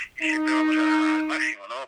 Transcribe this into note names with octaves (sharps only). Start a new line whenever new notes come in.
D#4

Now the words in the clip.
siempre vamos al máximo, ¿no?